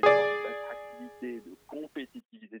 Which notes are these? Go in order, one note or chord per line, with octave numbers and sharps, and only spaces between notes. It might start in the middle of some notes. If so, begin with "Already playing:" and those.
G#4 D5